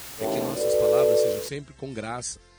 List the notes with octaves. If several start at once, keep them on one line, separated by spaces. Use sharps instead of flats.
A1 D#2 A2
F#4 A4 B4 D5